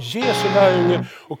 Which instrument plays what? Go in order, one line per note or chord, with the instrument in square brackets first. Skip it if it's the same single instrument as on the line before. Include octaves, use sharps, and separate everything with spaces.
[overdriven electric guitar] B1 G#4